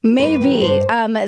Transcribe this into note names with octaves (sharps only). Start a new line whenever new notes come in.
G2 B4
D#3 F#3
G2 C5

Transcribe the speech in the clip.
maybe. Um,